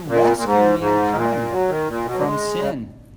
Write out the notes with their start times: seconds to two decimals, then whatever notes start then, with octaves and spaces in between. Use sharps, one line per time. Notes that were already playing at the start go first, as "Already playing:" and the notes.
0.08 A#2
0.37 A#2
0.44 G#2
0.79 G#2
1.16 A#2
1.52 F#3
1.69 D#3
1.88 A#2
2.05 B2
2.15 F#3
2.23 G#3
2.59 C#3